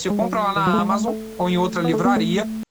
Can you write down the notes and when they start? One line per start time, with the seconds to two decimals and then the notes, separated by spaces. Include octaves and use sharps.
0.10 G#3
0.21 F#3
0.56 E3
0.67 F#3
0.73 A3
0.79 G#3
0.91 A3
1.08 A3
1.84 B3
1.93 A3
2.05 B3
2.16 A3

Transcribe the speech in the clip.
Você compra lá na Amazon ou em outra livraria,